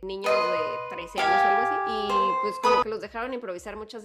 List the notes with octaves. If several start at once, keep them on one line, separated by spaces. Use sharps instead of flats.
B4 D#5 C6
G4 F5 G#5
C5
B4 B5 D#6